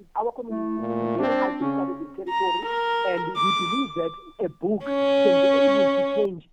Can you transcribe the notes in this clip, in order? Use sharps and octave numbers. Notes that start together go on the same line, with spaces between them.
A3 E4
A#2
C4 D4
C#3 C#4
A#5
A#4
D6
C#4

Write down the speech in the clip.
our community is a very high in territory, and we believe that a book can be able to change